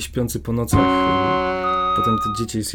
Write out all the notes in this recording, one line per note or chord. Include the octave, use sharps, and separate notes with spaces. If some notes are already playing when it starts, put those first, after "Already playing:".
F#3 C#4 C6
D#6